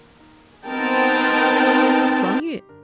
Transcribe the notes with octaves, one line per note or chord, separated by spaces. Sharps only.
B3 C4 D#4 A#4 G5 A5